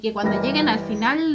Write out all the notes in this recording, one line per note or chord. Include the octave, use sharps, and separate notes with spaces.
G1 E3 G3 A#4 D#5 A#6